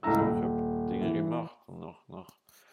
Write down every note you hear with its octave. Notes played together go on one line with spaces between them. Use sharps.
C#2 A3 E4 A#5 E6
D#1
E3